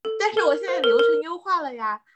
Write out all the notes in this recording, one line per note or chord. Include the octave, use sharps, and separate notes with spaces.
A4
A#4
C5
A#4
A#4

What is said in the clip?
但是我现在流程优化了呀，